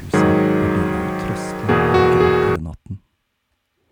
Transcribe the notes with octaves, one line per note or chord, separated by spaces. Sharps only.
G#2 D#3 F#3 G#4
E2 B2 A#3 G#4
F#4
G#4